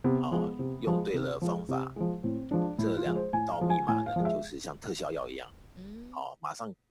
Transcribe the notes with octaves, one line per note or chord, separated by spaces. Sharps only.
C3 B3
F3 G#3
C3
F3 G#3
C3
F3 G#3
C3
F3 G#3
A2 C4
F3 G#3 D4
A2 E4
F4
F3 G#3
C5
A2 G#5
F5
F3 G#3
G#5
A2 G#5
F5
F3 G#3
E5